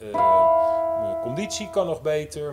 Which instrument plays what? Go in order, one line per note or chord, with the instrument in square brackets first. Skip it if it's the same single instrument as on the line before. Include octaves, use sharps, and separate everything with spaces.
[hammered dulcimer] E4 F5